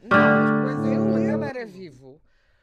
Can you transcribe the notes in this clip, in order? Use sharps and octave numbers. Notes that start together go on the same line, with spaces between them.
D3 G3 A3 C#6 D6 F6
A2